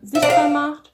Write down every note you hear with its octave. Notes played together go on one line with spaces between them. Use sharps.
E5
D4
F5